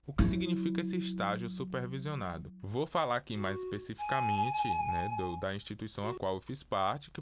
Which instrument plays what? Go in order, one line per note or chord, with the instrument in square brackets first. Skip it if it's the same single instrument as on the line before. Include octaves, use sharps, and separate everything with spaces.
[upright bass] F#3 E4
[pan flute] F#4
G#5
F#4